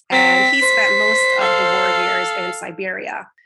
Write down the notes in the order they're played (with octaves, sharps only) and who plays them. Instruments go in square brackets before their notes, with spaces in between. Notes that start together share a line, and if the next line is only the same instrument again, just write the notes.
[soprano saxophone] C4 [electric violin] B6
[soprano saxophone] C5
[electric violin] A4 F5